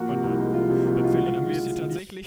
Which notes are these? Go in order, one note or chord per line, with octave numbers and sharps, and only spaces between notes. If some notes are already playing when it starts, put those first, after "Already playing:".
Already playing: F3 A#3 F#4
C3
C2
G#3
F3 F4
C3
C2 F4
F#4
G#3 F4
C#3 F#4
F4